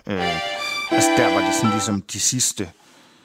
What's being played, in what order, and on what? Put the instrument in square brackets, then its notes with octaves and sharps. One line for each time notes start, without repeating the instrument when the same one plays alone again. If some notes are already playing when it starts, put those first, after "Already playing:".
[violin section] G4 D5 F5
D6
[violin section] D4 B4 G5 [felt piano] E4
[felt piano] E6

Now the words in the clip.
Øh, altså der var det sådan ligesom de sidste